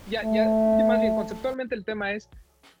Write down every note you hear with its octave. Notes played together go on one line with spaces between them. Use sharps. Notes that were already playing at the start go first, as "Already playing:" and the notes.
A3